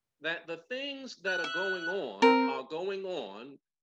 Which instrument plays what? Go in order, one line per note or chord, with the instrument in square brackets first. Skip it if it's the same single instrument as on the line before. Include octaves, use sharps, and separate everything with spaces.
[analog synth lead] F#6
[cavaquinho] E5
[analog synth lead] C4 [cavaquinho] A#4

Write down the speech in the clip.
that the things that are going on are going on